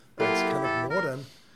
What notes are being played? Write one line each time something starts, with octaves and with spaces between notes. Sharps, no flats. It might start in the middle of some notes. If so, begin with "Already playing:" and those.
F#3 A#3 E4 F4 G4 A4
E2 A4
A#4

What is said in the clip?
Uh, it's kind of modern.